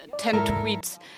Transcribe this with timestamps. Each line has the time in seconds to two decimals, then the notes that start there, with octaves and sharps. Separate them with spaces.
0.13 D5
0.33 G#2 E4 A4 A#4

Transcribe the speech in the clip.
tweets.